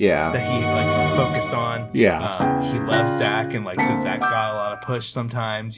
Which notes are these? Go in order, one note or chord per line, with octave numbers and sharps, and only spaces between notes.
G1 D#2 D#5 F#5 C#6
E2 C#3 G5
C#3 F4 D5 G5 F#6 A#6
D2 A#3 C4 A5 B6 C#7
F#5 D6 E6 G6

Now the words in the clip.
Yeah. That he like focused on. Yeah. Um, he loves Zach and like so Zach got a lot of push sometimes.